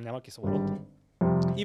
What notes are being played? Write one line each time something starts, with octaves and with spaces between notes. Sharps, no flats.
G#1 G2 D3 G3
F2 C3 G3